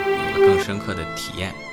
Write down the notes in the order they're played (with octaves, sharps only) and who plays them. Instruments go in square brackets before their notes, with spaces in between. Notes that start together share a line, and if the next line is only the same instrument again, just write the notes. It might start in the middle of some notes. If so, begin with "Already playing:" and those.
Already playing: [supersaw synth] G4